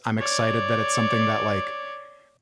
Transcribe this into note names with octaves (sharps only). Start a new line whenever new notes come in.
C#5 D5